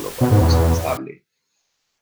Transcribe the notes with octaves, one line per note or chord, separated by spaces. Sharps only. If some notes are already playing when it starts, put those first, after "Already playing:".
B2
G#2
E2